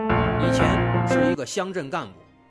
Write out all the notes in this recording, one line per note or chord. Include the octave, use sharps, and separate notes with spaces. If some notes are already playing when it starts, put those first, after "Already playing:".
Already playing: A3
A#1
A#1
C4
A#1
A#2
F3
C4